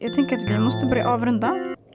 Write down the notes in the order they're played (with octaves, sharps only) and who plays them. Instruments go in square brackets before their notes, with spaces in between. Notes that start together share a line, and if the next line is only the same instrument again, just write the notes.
[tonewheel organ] F3 A6
[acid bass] A2
[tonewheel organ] C4 F4 F#4